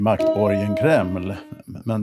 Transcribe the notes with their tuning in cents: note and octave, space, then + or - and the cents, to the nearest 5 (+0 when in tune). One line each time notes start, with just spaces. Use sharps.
D#4 +45
D#4 -45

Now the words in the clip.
maktborgen Kreml. Men